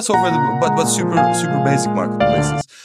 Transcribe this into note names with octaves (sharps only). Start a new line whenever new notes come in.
A#2 F#5 A#5
A#2
A#2
G#3
A#2
F3
A#2 F5 G#5
F3
G#3
A#2
G#3
A#2
D2 D5 F5
D3